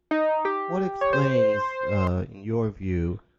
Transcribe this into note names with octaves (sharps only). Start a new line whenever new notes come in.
D#4
G4
C#5
C5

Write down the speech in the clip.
What explains, uh, in your view,